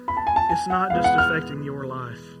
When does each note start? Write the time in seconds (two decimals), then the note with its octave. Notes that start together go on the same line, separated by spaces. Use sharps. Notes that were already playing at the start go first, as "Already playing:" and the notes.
0.08 B5
0.17 A5
0.27 G#5
0.36 A5
0.49 G#5
0.70 F#5
0.90 F5
1.04 F#5
1.18 F6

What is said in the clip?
it's not just affecting your life.